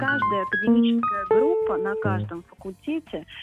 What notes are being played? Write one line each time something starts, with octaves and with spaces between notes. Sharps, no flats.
F#6
C6
G#6
A#3
D#6
A4
G#2